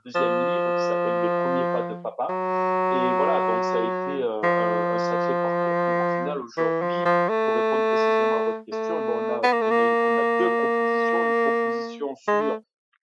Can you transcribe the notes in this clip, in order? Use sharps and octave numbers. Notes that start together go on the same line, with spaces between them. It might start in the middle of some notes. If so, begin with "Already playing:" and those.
F3
F#3
F3
E3
F3
F3
A3
A3
B3
A#3
A3
A#3
G#3
A3